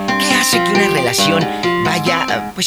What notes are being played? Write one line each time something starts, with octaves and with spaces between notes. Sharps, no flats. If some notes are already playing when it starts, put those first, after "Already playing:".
Already playing: G2
C4
C4
F3
G4
G4
G2
G#2
F3
G#2
C4
G#2